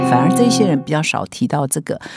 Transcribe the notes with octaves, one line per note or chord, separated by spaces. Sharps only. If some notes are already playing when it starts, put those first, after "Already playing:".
Already playing: C3 F3 C4 F#4